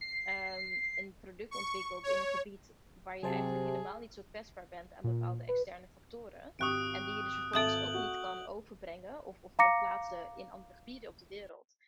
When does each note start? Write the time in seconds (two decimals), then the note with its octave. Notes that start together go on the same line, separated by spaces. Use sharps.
0.01 C7
1.51 C#6
2.03 C#5
3.23 C3 F#3 G#4 C5 A5
5.04 A#2
5.48 B4
6.59 G#1 G4 C#6 D#6 F#6 D7
7.53 G#1 A4 E5 A5 D#6 G6 D7 F#7
7.94 F#4
9.59 F5 A#5 D6 A#6 C#7